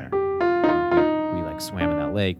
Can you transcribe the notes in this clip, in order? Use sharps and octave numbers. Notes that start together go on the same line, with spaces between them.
G4
F4
D#4
F4
F4
D#4
D4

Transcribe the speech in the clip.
there, and we we like swam in that lake.